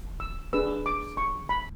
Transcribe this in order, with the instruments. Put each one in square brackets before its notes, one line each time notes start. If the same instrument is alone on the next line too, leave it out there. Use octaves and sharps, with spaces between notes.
[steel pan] E6
D4 G#4 B4 E6
D6
C#6
B5